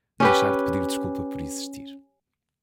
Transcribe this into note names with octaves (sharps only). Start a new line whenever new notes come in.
C#4 G4 B4